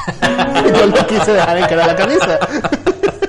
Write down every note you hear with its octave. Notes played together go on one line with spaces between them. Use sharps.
B3 C#5
C#4
G#4
D#4 A4
B4
B4
D#5
B4
C#5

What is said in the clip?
Yo lo quise dejar en cara la camisa.